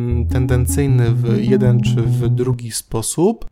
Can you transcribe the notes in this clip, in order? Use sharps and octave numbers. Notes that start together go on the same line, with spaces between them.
E2
C#4
E2
C#4
B2
B2
G#3
G#3
B2
B2
B2
B2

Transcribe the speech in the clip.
tendencyjny w jeden czy w drugi sposób.